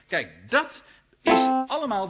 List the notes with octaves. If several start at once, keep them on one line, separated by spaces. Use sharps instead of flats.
C4 E4 F4 A4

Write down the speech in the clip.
Kijk, dat is allemaal